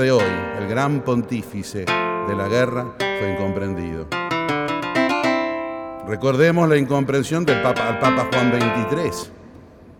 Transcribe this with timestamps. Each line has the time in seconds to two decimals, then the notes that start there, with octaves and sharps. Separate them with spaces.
0.19 G3 A#3
1.87 F3 A3
3.00 G3
4.12 F3
4.31 E3
4.49 D3
4.68 E3
4.82 F3
4.95 C4 E4
5.09 D4 F4
5.23 C4 E4
7.48 G3 A#3
7.76 G3 A#3
8.04 A3 C4
8.32 G3 A#3
8.60 F3 A3